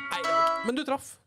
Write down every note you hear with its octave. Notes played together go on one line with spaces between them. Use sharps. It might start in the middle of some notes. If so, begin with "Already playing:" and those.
Already playing: C#4
E4 E5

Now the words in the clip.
Nei, det var ikke Men du traff.